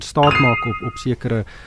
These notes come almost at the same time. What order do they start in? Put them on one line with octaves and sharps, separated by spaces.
F7 D#6 D#7 C7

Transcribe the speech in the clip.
staat maak op op sekere